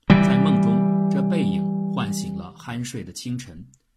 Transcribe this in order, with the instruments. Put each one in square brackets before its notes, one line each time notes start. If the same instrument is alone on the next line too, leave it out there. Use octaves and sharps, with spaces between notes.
[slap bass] E3 G3